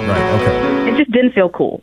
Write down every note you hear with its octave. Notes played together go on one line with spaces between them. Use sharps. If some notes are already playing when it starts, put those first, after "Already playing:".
Already playing: A2
F#3
B3
C#3